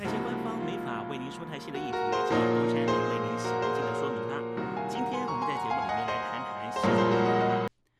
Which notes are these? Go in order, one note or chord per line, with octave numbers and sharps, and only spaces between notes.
C#2 C3 F3 A#3 D#4 F#4
F4
F#4
F#4 A#4
G#4 C5
A#2 F3 A#3 D#4 A#4 C#5
G#4 C5
F#4 A#4
G#4 C5
A#4 C#5
C2 C3 D#3 F#4 A#4
F5 G#5
F#5 A#5
G#5 C6
A#5 C#6
G#5 C6
F#5 A#5
F5 G#5
G#5
D#5 F#5
C5 D#5
C5
C2 A#2 F3 G#3 A#4 C#5
G#4 C5
F#4 A#4
D#5 F#5
D#5 F#5